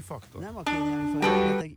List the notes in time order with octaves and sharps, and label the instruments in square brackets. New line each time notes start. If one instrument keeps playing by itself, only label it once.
[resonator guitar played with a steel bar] D4
[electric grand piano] G3 F#4 [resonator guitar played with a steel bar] A4 B4 G5